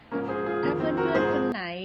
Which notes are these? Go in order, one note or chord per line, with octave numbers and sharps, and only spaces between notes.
G#2 F3 A#3 C#4
G#4 C5
F4 G#4
F2 D#3 A#3
C4
F#4 A#4
G#2 F3 G#4 C5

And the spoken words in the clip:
ถ้าเพื่อนๆคนไหน